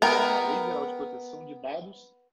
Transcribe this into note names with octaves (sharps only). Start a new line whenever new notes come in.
B3 A#4 G5